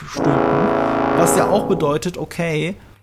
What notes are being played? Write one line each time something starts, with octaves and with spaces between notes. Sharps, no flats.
A1 E2 C#3 E3